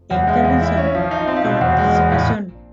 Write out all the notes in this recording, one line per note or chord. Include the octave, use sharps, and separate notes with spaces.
E2 F#5
G#3 E5
F5
E2
E4 E5
C#4 E5
F3 F5
D#4 E5
C4
F5
B2
E2 F#5
G#3
E2
A2 F5